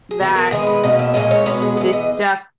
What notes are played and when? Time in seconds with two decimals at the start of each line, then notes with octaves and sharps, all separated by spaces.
0.11 G#4
0.20 E3 B3 F#4
0.36 A#4
0.52 D#3 G#3 B3 G#4
0.67 B4
0.83 B2 A#3 C#4 D#5
0.99 E5
1.14 A#2 G#3 C#4 D#5
1.31 C#5
1.46 B2 G#3 B3 B4
1.62 G#4
1.77 E3 B3 G#4
1.93 D#5